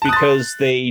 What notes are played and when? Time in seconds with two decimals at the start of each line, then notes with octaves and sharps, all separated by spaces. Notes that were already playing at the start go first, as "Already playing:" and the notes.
0.02 A5
0.05 F#6
0.09 D#6
0.13 A6
0.16 C6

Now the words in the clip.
because they